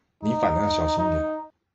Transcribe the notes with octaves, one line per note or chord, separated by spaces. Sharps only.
D#4
D#4